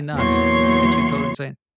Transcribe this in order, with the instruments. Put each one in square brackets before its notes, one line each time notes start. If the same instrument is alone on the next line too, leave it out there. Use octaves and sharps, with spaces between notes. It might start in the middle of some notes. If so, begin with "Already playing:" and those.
[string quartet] E2 A#2 F#3 C#5 C6 C#6